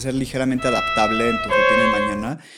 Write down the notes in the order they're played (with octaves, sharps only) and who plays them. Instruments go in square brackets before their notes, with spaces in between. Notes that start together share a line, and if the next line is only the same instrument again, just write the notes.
[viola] E5
C5 C#5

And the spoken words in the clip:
ser ligeramente adaptable en tu rutina de mañana